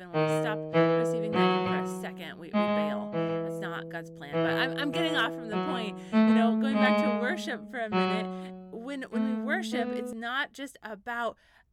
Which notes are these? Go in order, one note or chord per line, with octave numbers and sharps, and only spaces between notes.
D#3
E3
F#3
G#3
E3
E3
E3
F#3
A3
G#3
F#3
A3
B3